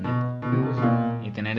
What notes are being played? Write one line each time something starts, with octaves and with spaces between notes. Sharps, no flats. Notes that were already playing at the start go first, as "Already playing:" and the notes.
B2
B2
C3
B2
B2
A#2